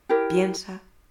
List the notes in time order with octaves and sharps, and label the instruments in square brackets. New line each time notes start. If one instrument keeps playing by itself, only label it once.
[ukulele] E4 G4 A#4